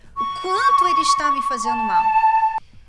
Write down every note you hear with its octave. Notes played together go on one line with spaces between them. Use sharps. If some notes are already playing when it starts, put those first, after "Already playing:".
C#6
A5